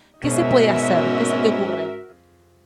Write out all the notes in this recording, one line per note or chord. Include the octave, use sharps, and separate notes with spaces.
G#2 B2 C#4 F#4 A#4 E5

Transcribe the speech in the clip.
¿Qué se puede hacer? ¿Qué se te ocurre?